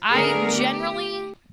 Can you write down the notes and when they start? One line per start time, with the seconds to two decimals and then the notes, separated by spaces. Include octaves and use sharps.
0.11 D3 A3 B3 D4 G#4 A#4
0.56 G4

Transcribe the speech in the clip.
I generally